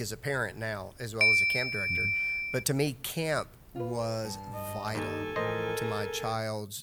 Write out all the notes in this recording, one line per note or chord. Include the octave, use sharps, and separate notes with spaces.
D7
F4 B4
G2 A5
D#5
D#2 D#4 A4 G#5
A2 E3 F3 A#4 C5 D#5
G#4